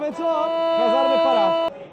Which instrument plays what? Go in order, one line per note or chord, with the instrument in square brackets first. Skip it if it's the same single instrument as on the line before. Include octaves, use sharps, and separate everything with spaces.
[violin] E4